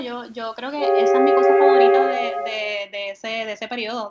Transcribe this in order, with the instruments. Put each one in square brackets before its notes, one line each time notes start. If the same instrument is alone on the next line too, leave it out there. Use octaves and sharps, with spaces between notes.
[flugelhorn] G4 [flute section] G#4 C#5 F5